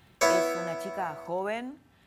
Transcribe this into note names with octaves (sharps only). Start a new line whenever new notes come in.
B3 E4 C#5